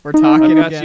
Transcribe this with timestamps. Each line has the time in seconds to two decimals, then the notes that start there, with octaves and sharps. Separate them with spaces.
0.14 D#4